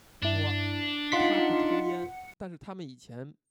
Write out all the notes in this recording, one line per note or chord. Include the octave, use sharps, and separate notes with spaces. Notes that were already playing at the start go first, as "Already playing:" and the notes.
G2 D4 E4
D#4 F4 F#5 C6 B6 C#7